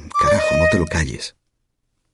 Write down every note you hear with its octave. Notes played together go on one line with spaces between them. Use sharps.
D6
D5
D#5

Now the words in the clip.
carajo, no te lo calles.